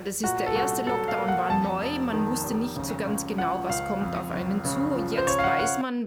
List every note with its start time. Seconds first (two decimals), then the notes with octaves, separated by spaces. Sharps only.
0.23 A#2 F#4
0.46 A4
0.55 C2 F#4
0.87 F#3 A4
1.08 F5
1.18 A#3
1.28 F#5
1.50 F2 A5
1.81 F1
2.13 D#3
2.44 F1
2.76 C#3
3.07 C#2
3.38 F3 F#5
3.69 C#2 F5
4.02 F2
4.33 F#1
4.65 C#3
4.96 F3
5.18 C5
5.27 C#3 C#5
5.39 F5
5.44 F#5
5.59 F#5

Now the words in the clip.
das ist der erste Lockdown war neu. Man wusste nicht so ganz genau, was kommt auf einen zu. Jetzt weiß man,